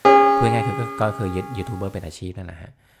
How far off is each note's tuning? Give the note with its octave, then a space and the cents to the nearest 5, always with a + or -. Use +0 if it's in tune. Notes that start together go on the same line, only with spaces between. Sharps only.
C#4 +0 G#4 -40